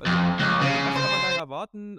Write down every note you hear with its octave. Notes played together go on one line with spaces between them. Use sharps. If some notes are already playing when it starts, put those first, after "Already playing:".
F2
C#2
C#3
C5